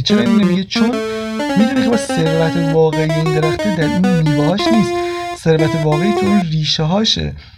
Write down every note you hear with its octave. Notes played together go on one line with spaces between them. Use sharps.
G#3
G3
F3
A#3
A3
D4
C#4
C4
C4
C#4
C4
C#4
D#4
E4
F#4
F4
D#4
D4
B3
D4
F4
E4
F4
E4
F4
F#4
F4